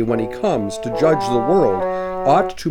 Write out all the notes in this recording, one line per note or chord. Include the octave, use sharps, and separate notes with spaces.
B2
A3
E3
F#3
G3
F#3
F#3